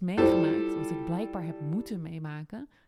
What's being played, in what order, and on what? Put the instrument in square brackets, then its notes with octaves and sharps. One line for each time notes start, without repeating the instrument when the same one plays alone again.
[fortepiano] G3 A4 [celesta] E4 [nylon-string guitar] F4 C5 D5